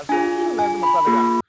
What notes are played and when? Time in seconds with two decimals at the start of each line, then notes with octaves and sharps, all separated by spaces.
0.09 D4 F4 G#4 G#5
0.59 G#5
0.83 B5
1.06 A#3 F4 G#4